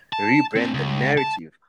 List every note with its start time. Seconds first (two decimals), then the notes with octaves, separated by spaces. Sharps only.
0.13 A5
0.56 C4 D4
0.74 C#2
1.18 A5